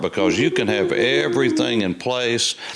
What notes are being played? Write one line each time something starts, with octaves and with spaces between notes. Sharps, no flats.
D#4
F4
F#4
F#4
F#4
F4
D#4
F4